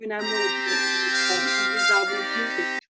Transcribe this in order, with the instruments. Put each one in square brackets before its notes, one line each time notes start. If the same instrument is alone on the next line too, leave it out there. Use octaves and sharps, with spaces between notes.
[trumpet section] C4 G4 A#5
A5
F5
F5
F5
C4 D#4 G4 D5